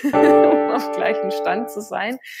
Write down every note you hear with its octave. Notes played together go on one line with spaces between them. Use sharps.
D4 G4 A4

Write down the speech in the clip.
um auf gleichem Stand zu sein